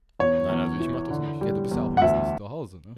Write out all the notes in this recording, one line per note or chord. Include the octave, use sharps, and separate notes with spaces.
E2 C#5
E2
E3
D3
G3
E2
F#5
D2 E5